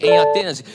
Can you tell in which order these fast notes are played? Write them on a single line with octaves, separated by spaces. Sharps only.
A4 D5 A5